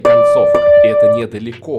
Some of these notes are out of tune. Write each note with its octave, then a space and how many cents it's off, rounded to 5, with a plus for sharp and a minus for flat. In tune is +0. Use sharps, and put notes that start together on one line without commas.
D5 -5
D5 +5